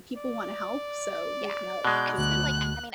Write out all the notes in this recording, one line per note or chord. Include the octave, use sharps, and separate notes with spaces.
D5
B2 G#3 F#6 G6
D2 F#6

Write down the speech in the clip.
people want to help, so Yeah. and stuff like i mean